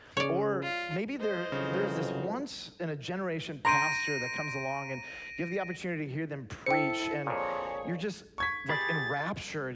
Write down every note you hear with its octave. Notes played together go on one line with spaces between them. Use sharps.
C#3 C#5 D5
F4
C5 D#5
F2 C#3 E3 F#3
A#5 C6 G6 A#6 D7 D#7
E4 A4 C5 G5 C#7
F2 A#2 G#4 C#5
C#6 G#6 B6
G4 G#4 B5 A6